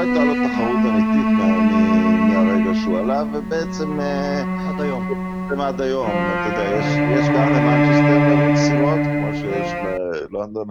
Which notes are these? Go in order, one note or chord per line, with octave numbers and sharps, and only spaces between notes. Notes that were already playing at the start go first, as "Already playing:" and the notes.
Already playing: B3
A3
F#3
F3
D3
F3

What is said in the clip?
הייתה לו תחרות אמיתית מה, מ, מהרגע שהוא עלה, ובעצם... אה, עד היום. בעצם עד היום, אתה יודע, יש, יש גם למנצ'סטר מרוץ סירות, כמו שיש ללונדון,